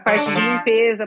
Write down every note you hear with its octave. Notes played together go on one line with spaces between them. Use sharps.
F#3
D4
D3
F3